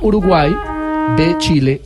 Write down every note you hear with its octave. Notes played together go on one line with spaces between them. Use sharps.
G#4
D#4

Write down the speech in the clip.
Uruguay. B. Chile.